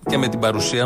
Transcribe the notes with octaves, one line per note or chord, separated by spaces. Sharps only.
A2 E3 F#4 A4
C#3 E3 E4 G#4